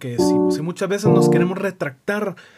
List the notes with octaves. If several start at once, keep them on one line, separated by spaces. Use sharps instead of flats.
F#3 D4 F#4
D3 F3 A#3 F4